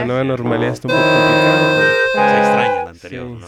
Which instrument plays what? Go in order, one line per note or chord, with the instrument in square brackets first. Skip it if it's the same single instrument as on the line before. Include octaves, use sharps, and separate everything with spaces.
[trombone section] B1
[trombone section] F2 D#3 [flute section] E4 C#5 [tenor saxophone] C5
[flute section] G#4 A#4 G6
[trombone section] C#3 G#3 [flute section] B4 G5 G#5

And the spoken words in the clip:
La nueva normalidad está un poco complicado, pero Se extraña la anterior, sí, ¿no?